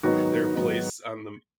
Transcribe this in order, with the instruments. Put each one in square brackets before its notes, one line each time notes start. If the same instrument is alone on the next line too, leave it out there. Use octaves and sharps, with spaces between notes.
[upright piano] G#2 D#3 F#3 B3 D#4 F#4
G#2 D#3 F#3 B3 D#4